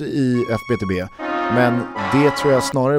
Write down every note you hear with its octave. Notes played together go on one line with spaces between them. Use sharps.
C#6
C4 C#4 D#4 F4
A2 D3 C#4 B5
B1 F2 G#2